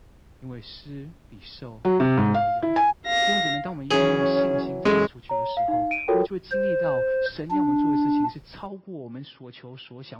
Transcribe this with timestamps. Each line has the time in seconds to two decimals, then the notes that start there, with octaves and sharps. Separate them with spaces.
1.85 F#3
2.00 C3
2.17 G#2
2.34 F5
2.62 E4
2.76 G#5
3.06 F5 A#6
3.91 E3 F#3 C#4 G#4
4.85 F#2 E3 F#3 G#3 A4
5.29 C#5 A#5
5.57 F5
5.68 D#4 F5
5.91 D7 D#7
6.08 F4 F#4 A4 A#4 C#5 G5
6.52 C5
7.51 D4